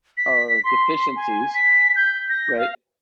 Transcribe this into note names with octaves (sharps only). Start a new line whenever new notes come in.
B6
C6
G#5
B6
G6
A#6
F5